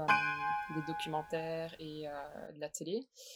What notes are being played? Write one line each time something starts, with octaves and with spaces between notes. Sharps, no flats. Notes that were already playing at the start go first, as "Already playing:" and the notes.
G#5 C6 F#6 G6 D7 D#7